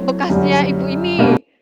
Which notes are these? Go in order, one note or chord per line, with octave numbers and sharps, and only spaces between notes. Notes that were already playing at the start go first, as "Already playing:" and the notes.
Already playing: F#3 A3 C4 E4
F#2 D3 G3
B2 G3 A#3 D4